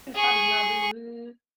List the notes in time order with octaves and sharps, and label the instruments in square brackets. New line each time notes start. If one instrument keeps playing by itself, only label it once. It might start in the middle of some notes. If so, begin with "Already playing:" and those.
[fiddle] G#4 C#6